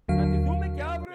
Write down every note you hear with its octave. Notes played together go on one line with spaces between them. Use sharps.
D#2 D3 F#3 F5